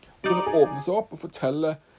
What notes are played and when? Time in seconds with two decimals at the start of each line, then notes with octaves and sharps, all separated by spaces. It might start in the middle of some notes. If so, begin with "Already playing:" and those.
0.24 G3 D#4 D5
0.46 G#4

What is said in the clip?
Og kunne åpne seg opp og fortelle